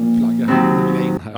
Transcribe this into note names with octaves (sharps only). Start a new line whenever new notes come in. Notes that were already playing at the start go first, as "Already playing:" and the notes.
Already playing: A#2 F3
D#2 D#3 F#3 C4